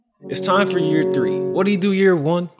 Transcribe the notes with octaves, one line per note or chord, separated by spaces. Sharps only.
C#3 F#3 A#3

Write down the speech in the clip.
It's time for year three. What did he do year one?